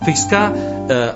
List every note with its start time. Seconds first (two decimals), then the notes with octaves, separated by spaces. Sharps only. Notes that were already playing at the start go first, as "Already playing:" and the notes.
0.01 G2 G5
0.37 G3 D4 F4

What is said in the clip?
fikska, e,